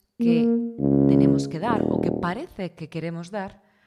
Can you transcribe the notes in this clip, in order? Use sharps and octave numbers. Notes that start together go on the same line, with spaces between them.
A#3
C#2
D#1